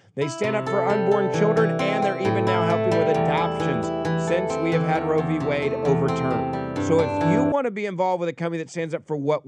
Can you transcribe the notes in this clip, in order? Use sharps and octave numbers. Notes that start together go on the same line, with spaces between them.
E4
C3
A4
G3
A4
E3
E3
C4
C4
A2
E4
A3
G3
E2
E4
E3
E4
E3
A4
C4
E3
E2
E2
C3
A3
E2
C4
C3
G3
G2
D4
E3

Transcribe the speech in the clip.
They stand up for unborn children and they're even now helping with adoptions since we have had Roe v. Wade overturned. So if you want to be involved with a company that stands up for what